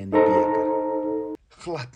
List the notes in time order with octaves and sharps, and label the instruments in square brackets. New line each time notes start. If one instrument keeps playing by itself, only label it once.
[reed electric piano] D#4 A4 C5 A#5